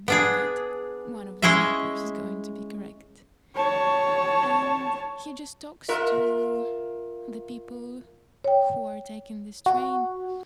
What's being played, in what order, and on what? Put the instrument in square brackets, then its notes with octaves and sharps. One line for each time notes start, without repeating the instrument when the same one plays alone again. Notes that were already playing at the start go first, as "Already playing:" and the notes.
[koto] B3 D4 G#4
G#3 C#4 E4 G#4 D#5 E5
[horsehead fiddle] C#5 A5
[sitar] F4 A#4 E5
[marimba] C#5 G5
[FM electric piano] F#4